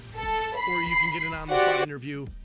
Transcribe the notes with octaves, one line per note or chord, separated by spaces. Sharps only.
A4
B5 C7
F#4 G4 C5 D5 F#5